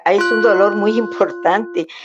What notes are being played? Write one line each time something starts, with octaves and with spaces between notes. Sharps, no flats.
F4 F#6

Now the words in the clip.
es un dolor muy importante,